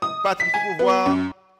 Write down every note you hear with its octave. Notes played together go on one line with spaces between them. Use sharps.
D#6
B6
G#5
B3
F#2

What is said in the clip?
parti qui sous pouvoir.